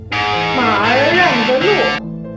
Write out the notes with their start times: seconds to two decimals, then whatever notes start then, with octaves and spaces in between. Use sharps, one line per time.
0.13 G#2
0.84 A2 A3
1.14 A3 D4
1.62 D3